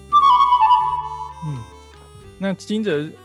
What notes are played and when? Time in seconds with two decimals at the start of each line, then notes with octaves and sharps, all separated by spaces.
0.12 D6
0.20 C#6
0.29 B5
0.38 C#6
0.50 B5
0.60 A5
0.69 B5